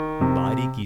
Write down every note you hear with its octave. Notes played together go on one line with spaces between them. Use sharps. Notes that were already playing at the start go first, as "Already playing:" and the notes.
Already playing: D#3
C3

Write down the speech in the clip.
बारीकी